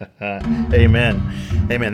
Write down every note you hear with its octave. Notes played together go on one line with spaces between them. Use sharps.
D2 A#3
E2 G#2
C#3
G3 D4
F2 G#3